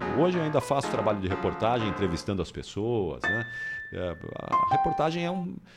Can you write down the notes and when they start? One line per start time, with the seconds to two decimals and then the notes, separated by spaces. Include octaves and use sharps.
0.01 B2 F#3 G#3
0.34 A#1
0.61 B4
0.83 F3 G#3 A3 D#4
1.30 C#3 F3 F#3
1.79 D#2 D3 C5
3.24 A6
4.52 C6
4.71 G5